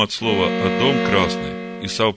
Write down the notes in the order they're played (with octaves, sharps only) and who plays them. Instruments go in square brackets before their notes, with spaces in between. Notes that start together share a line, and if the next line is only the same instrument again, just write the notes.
[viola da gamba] F#3 A#3